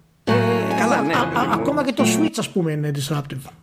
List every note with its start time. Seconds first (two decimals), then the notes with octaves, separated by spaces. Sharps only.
0.27 A2 F#3 A3 G#5
0.71 G#5
1.13 F2 C#3 E3
1.99 A#2 F#3 A3 G5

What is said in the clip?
Ε, Καλά, ναι, ακόμα και το Switch ας πούμε είναι disruptive.